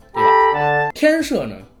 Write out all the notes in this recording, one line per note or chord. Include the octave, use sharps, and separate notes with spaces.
G4 A4 A#5 B5
D3 A5